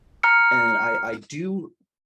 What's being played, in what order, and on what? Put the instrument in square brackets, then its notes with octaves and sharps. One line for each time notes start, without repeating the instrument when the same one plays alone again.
[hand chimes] A#5 F6 C#7